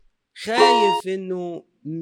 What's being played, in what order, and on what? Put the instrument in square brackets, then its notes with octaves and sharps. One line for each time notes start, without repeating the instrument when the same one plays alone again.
[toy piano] F4 G#4 F5 [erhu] A#5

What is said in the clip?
خايف إنه